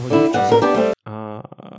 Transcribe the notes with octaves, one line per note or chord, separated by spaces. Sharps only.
D3 E4
G2 F#5
B2 A#4
B3 D4 G4
G3 A3 C4